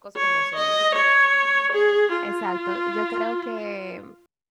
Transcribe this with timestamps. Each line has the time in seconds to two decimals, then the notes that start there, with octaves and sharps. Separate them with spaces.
0.16 C#5
0.55 D#5
0.95 C#5
1.72 G#4
2.12 F4